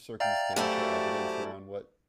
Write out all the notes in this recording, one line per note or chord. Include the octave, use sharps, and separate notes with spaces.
D5 E5 F5 G5 A#5 A6
F#2 A3 E4 F#4 G4 C5 D5